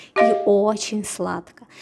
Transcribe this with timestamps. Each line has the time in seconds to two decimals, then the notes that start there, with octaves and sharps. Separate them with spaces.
0.16 G4 D#5 F5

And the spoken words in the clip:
и очень сладко.